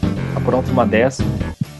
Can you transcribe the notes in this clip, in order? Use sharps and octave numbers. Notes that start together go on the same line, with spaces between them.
G2 F3 G3 A3
F1 E2 C3
F#2 G3
C2 G#2 B2
D#1 E2 G2 E3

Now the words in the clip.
apronta uma dessa.